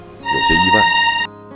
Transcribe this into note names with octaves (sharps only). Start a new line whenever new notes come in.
A#5